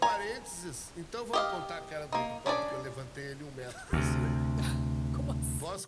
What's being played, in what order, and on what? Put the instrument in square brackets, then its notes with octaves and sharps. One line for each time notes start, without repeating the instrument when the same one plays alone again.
[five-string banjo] G#5 A#5
G4 D#5 F5
A#3 D#4
C#4 D4 G#4 D5
[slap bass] D2 C3